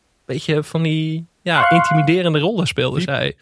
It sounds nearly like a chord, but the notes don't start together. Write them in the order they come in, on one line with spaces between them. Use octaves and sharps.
F#6 C6 C#6 F5